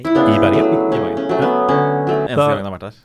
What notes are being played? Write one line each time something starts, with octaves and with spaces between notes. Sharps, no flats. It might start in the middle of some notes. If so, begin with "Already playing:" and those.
E4
C#3 B3 D4
F#3 A3
C#3 C#4
C#4
F#3 A3
B3
D3 C#4
F#3 A3